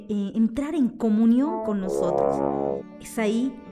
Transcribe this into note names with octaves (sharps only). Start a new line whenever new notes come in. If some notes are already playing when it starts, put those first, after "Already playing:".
A3
C#2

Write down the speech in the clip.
entrar en comunión con nosotros. Es ahí